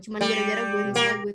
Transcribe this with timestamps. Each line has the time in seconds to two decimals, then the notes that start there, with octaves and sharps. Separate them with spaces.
0.21 G3
0.95 A#3